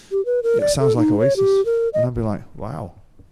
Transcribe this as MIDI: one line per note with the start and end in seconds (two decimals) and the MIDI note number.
0.12 0.24 67
0.26 0.40 71
0.43 0.58 70
0.61 0.73 74
0.80 0.96 69
0.97 1.19 63
1.20 1.33 73
1.37 1.64 67
1.66 1.89 70
1.94 2.03 75